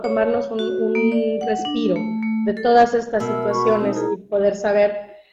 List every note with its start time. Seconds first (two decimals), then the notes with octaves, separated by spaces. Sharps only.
0.04 C#5
0.59 F#4
0.95 A#3
1.12 D5
1.41 F#5
1.65 D4
1.96 A3
2.23 A3
2.57 A4
3.20 B2 A#4 E5 E6
3.51 F#4 B5 C#6
3.68 C6 E6
3.80 C4 D#4 C5
3.95 E4 G#4 A#4 A#5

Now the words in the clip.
Tomarnos un, un respiro de todas estas situaciones y poder saber,